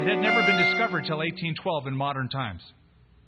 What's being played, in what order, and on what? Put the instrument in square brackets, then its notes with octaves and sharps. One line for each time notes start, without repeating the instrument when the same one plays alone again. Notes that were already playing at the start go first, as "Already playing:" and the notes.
Already playing: [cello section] F#3 B3 D4 F#4
[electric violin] F5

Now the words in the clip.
It had never been discovered till 1812 in modern times.